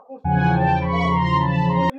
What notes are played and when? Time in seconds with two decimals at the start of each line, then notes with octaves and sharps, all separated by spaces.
0.24 E2 C#3 F3 F#5 G#5
0.52 G5 A5
0.82 B5 C#6
1.11 A#5 C6
1.40 A5 B5
1.69 A#5 C6